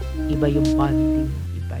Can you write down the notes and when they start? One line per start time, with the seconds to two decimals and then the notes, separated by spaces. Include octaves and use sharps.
0.15 D#4
0.52 D#4
0.89 D#4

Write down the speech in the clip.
iba yung bonding iba